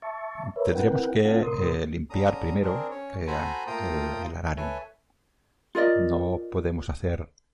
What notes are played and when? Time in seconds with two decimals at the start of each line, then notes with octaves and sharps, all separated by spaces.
0.02 E5 A5 C#6
0.56 A#4 B4 C#5 E5
0.75 C4 E4 A#4 B4 F#5 G5
1.25 C4 D4 F4 A4 F5 F#5
1.42 A2 C3 A#4 C6 D#6
2.10 D3 C#4 D4 A#5 D#6
2.62 C4 D4 G#4 A#4
2.90 C#4 C#5
3.27 F#4 A4 C5 G#5 A#5 B5
3.67 A3 A#3 F4 G5 A#5 D#6
4.57 A4 B4 C#5 E5 G#5
5.75 F4 A#4 D5 D#5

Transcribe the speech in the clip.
Tendríamos que eh, limpiar primero el, el ararium. No podemos hacer